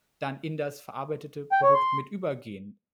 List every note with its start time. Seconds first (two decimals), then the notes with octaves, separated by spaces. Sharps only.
1.52 G5
1.63 C#5
1.74 C6